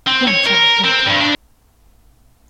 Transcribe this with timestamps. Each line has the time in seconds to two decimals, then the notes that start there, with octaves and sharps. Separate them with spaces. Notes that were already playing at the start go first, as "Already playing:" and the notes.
0.07 C4
0.28 C#5
0.47 A#4
0.85 C4
1.07 G2
1.21 D4